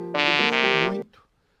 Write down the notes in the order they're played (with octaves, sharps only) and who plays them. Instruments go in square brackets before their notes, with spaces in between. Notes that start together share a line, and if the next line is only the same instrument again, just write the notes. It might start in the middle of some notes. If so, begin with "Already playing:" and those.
Already playing: [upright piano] F3 A#3 G4
[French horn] D3 [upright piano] D4
[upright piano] A#3
[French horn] C3
[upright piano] G4